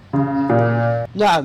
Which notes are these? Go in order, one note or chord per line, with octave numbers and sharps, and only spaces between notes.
C#3
A#2